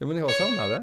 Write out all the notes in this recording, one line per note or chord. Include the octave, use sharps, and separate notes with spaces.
C#5